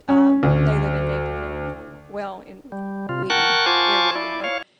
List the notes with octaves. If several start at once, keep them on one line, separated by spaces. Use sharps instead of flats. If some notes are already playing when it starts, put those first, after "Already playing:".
C#4
D2
G3
C3 F4
A#4 F#5 G5 A5 C#6 F#6
F4 C5 G#5 A5 C#6 D6
E4 D5
C#5 F5